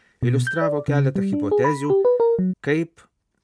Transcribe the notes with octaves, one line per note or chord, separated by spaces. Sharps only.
B2
G6
D5
C#3
G3
D4
G#4
B5
G4
B4
A#4
F#3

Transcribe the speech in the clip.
iliustravo keletą hipotezių, kaip